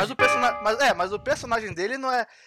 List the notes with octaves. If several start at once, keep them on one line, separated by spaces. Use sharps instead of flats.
G#4 D5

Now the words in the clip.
Mas o personagem. Mas, é, mas o personagem dele não é,